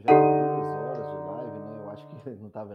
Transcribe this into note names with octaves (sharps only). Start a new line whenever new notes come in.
D3 D#4 G4 A4 F#5 D#7